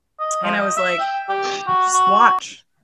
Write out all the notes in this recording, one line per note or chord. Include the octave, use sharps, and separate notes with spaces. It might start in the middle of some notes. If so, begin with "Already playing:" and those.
D#5
F3
D#5
E5
G5
G4
F#4
F#4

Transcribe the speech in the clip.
And I was like, just watch.